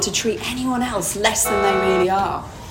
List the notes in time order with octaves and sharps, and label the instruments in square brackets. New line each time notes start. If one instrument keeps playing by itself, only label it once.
[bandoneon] E3 A3 F#5 E6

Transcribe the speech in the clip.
to treat anyone else less than they really are.